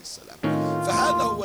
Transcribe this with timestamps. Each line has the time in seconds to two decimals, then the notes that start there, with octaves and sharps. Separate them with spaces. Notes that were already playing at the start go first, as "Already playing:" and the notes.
0.43 A2 D#3 A3 C4 C#4 D#4 F4
0.92 A1 D#2 C6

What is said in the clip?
السلام. فهذا هو